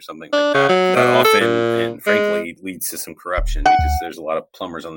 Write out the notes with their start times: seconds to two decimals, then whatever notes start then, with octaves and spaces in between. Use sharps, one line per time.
0.33 D4
0.54 C#3
0.69 F#3
0.96 B2
1.24 A4
1.40 A#2
2.07 G#3
3.38 D1
3.66 F#5
3.79 D2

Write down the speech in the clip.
something like that. That often and frankly leads to some corruption because there's a lot of plumbers on